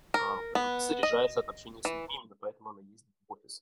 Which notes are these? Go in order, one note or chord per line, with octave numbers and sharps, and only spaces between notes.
A#4
B3
D#5
E3